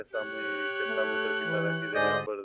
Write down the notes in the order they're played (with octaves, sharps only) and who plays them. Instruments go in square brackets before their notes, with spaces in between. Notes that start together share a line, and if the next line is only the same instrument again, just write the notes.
[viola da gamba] G4 C#5 [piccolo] F#6
[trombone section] A3
E3
[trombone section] D2 G#2 D3 [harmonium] G#4 C5 D5 [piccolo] D#5